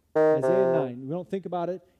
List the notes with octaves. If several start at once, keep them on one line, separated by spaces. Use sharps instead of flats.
D#3
C3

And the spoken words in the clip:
Isaiah 9, we don't think about it,